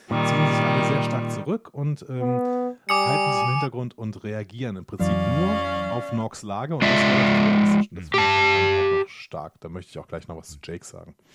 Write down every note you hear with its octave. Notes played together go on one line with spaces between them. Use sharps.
A#2 D#3 G3
B3
G3 G#5 D6 D#6 C#7
F2 E3 F#3 C#4 D5 F5
G#3 F4 D5 E5
G4 A5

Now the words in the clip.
ziehen sich alle sehr stark zurück und ähm, halten sich im Hintergrund und reagieren im Prinzip nur auf Nox Lage und das relativ realistisch. Und das finde ich dann auch noch stark. Da möchte ich auch gleich noch was zu Jake sagen.